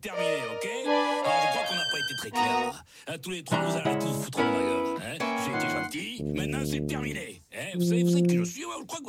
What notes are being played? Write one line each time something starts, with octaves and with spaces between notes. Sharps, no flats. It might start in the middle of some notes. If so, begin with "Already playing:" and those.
A#4 D5 D#5
A#4
D4 B4 D5 G#5 B5
C#5 D#5 F5 G#5
G6
A#3 B3 F#4 A#5 D#6
C3 E3 G3 D4 A#5
D2 C#3 G#3 E4 E5 F#5
B3 C#4 E4 A#4 B4
A#3 C#4 B4 E5 G5
D#3 F4 F#5 C6
D2
F3